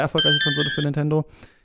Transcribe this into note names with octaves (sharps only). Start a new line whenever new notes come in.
G6
A6
G#6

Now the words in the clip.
erfolgreiche Konsole für Nintendo.